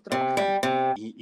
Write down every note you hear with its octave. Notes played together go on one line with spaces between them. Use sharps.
C3
G3
C3